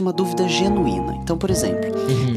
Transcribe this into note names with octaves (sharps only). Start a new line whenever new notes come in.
A#2 G#5
C2
G2 A3 A#3 D#5
G4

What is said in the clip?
uma dúvida genuína, então, por exemplo, Uhum.